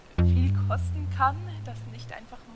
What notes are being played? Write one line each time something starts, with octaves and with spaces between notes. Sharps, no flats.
F2
G2
F2
F#2
G#2
A2
A#2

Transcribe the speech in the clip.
viel kosten kann, das nicht einfach